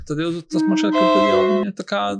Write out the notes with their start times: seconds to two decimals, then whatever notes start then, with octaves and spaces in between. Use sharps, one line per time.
0.52 D#4
0.93 C5 E5
1.30 F#4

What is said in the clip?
Tad jau tas man šķiet, ka jau viņa tā kā